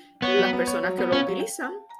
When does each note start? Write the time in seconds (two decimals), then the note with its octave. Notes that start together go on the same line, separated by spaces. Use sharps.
0.22 B3 C#5
0.37 F#3
0.53 B3
0.67 C#5
0.83 F#3
0.98 B3
1.12 C#4 C#5
1.27 F#3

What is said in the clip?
las personas que lo utilizan